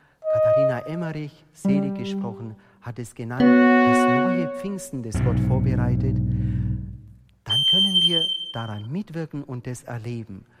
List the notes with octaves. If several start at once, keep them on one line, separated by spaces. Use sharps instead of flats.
D#5
G3
B3 F#4 C#5
B1 G#2 C3
G7